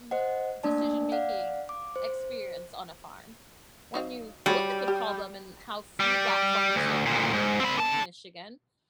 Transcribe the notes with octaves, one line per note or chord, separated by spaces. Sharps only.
C5 D#5 F#5
A3 A#3 D4 D5 A5
D5 F5 F#5
D6
C5
F#3 D#4 F5
G3 F#4 G#4 C#5
G4
G3
D2
D2 A#2
G#2
C4 B5
D3 A5